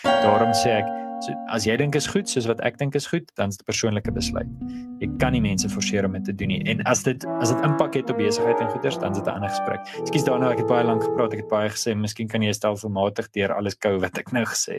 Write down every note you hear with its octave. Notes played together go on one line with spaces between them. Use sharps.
A#3 C#4 F5 G5
D#1 A1 C3 A#3
B3
D2 B3 D4
C2 D3 F#3 G3
G3 B3
A#2 D#3 G3
E3 C#4
A#3
F#3 D4 D#4 G#4 A#4
G2 A#2 E3 F3
G2 D5 G5
B2 E3 G#4 A4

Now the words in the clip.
Daarom sê ek so, as jy dink is goed soos wat ek dink is goed, dan is dit 'n persoonlike besluit. Jy kan nie mense forceer om dit te doen nie. En as dit as dit impak het op besigheid en goederes, dan is dit 'n ander gesprek. Ekskuus daarna, ek het baie lank gepraat. Ek het baie gesê, miskien kan jy stelselmatig deur alles kou wat ek nou gesê